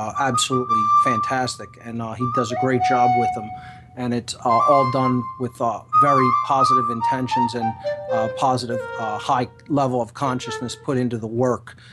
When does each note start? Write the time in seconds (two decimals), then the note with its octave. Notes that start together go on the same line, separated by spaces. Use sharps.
0.15 D6
0.33 D#6
0.51 D6
0.69 D6
2.20 D6
2.32 D#6
2.50 D#5
2.56 F#5
2.79 F#5
4.48 C6
4.59 D6
4.71 C6
5.92 D#6
6.05 D6
6.18 C6
6.32 D6
6.59 D#6
6.65 D6
7.00 A#5
7.30 A5
7.36 A#5
7.61 G5
7.84 D5
8.08 C5
8.69 C5
8.80 A#4
10.25 A#4
10.42 A#4
10.48 A4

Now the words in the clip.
absolutely fantastic, and he does a great job with them and it's uh, all done with uh, very positive intentions and uh, positive uh, high level of consciousness put into the work.